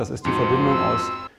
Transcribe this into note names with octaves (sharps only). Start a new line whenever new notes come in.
F2 G#2 F3 F#4 C6 C#7
E6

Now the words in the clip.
Das ist die Verbindung aus